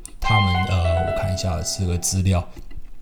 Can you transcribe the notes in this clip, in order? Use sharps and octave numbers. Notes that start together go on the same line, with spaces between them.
G5 C6
F#5
E5
F#5
E5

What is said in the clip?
他们呃，我看一下这个资料，